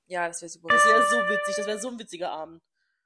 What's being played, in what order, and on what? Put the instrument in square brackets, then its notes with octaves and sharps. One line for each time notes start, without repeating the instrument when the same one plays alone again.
[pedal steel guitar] D5